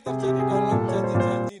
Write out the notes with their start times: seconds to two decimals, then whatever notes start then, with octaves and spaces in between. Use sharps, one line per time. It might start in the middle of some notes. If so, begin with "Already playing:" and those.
0.06 C3 G#4
0.23 G4
0.28 C3
0.40 G#4
0.50 G3 G#4
0.71 A#2 A4
0.88 C#5
0.94 G3
1.04 C5
1.15 A#2
1.20 C5